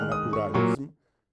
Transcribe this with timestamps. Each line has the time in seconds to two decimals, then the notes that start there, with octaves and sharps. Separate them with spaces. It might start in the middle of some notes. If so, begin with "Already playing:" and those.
Already playing: D#3 G#3 F6 F#6
0.12 D#6
0.33 C#6
0.54 A#2 F#3 A#3 C#6